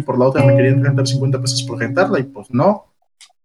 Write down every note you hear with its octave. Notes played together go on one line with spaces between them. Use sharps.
B2 C#4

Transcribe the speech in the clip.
por la otra me querían rentar 50 pesos por rentarla y pues no.